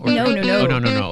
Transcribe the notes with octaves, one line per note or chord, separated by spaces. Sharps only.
D4
C#4
B3
C4